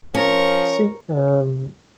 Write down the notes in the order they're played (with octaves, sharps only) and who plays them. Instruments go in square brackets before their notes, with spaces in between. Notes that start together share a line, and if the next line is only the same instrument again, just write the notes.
[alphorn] F3 [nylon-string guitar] C#4 [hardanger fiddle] A#4 C#6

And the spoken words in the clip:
Sim, um,